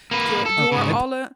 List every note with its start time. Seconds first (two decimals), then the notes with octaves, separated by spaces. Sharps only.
0.11 A#3 B4
0.46 A4
0.72 G#2 C#3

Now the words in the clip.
De- Oh, door het- alle.